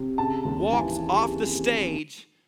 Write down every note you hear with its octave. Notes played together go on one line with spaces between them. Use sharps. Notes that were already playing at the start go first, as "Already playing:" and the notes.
Already playing: C3
C#3 A5
D#2
E3 G#5